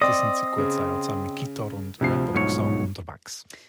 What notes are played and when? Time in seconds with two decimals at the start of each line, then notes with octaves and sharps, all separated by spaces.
0.02 C4 D5 D#5
0.58 C#3
2.01 D2 C3 F3 C7
2.35 B1 G#2 C#5